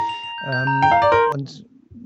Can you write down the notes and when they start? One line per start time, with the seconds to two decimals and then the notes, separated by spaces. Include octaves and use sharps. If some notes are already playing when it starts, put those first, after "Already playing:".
Already playing: A#5
0.09 F7
0.24 F7
0.38 G6
0.52 G6
0.67 A#5
0.82 G5 A#5
0.92 F5
0.97 A#5
1.02 D5
1.11 A#4 C6